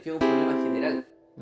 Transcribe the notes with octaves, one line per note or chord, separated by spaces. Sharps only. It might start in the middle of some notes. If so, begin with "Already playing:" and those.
C4 E4 G4 G#4